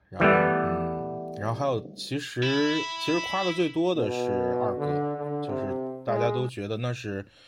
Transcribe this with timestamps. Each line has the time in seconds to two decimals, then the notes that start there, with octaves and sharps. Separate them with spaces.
0.20 E3 G3 A3 B3
2.43 E4
3.95 B2
4.77 D3
5.17 D3
5.48 C3
6.08 G#3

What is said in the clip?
然后嗯，然后还有其实其实夸的最多的是二哥，就是大家都觉得那是。